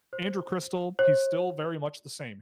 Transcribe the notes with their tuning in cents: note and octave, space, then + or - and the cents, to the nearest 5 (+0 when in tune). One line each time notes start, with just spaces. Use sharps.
C5 +15
C5 +45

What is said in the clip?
Andrew Cristall, he's still very much the same.